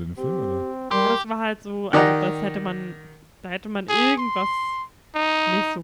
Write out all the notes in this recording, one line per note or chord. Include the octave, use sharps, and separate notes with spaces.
C4 G4
G3 G4 A#4 C6
D#3 G4 D5 D#5 F#5 A#5
G#4
C6
D#4